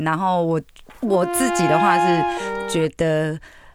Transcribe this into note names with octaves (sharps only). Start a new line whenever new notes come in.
F4
G#5
G3 A#4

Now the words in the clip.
然后我我自己的话是觉得，